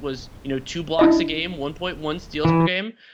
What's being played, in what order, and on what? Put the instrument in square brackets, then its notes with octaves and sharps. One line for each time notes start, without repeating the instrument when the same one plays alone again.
[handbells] D4 E4 D#5
[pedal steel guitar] E3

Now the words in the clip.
Was you know two blocks a game, 1.1 steals per game.